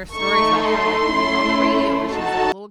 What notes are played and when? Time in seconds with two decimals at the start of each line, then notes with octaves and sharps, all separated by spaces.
0.13 A3 D#4 A4 C#6
0.62 C6
1.12 A3 C#4 E4
2.10 D#4 F#4 A4 A5